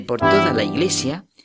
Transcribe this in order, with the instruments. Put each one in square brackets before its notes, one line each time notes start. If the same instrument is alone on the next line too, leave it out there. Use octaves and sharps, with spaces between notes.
[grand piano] G2 E3 B3 G4 [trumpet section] E4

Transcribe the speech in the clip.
por toda la Iglesia,